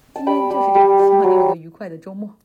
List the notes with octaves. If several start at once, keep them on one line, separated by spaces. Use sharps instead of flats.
A5
G3 G5 B5
G3
G3
G3
F#3